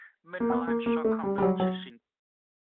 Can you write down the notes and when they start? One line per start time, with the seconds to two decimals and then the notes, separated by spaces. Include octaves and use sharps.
0.40 A#3
0.50 B3
0.68 A#3
0.86 A#3
1.05 A3
1.23 G3
1.38 G3
1.42 F#3
1.60 F#3